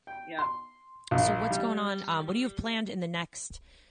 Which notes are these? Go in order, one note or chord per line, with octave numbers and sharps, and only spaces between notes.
G5
C6
A#1
G3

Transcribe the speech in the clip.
Yeah. So what's going on? Um, what do you have planned in the next,